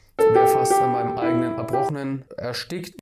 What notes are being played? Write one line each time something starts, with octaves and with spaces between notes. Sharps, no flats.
A4
G4
G4
E4
G4